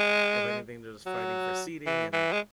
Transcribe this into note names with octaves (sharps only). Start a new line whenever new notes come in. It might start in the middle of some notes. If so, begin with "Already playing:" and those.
Already playing: G#3
F#3
E3
E3
G#3